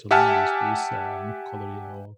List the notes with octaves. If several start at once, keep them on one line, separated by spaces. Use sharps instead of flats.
G4 E5 F#5 G#5 A5 F6